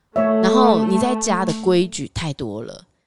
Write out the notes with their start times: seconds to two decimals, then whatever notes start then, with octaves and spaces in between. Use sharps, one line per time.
0.16 A3 A#3 C#5 E5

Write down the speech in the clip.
然后你在家的规矩太多了。